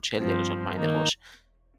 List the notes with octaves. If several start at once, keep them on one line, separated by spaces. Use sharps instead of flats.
G2 F3 C4
D#3 A#3 D#4